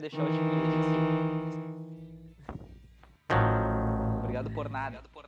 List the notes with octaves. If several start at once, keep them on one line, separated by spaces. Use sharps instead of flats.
D#3 E3
A1 D#3 F3 F#3